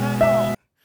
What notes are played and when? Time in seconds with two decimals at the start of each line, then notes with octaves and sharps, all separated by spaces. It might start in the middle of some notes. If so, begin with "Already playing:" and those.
Already playing: B2 G#3
0.21 E5